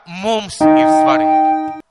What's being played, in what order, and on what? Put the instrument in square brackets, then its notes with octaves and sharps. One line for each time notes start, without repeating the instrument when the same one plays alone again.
[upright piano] D#4 [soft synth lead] G5